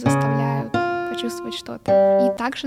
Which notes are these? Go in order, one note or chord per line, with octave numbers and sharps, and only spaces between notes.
C#3
F4
G3